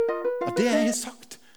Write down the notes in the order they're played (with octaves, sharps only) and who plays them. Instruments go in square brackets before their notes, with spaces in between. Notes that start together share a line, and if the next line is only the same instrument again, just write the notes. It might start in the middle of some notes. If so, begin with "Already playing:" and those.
Already playing: [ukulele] A#4
F4 D#5
B4
F4 F5
B4
D4 D#5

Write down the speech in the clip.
at det jeg har sagt,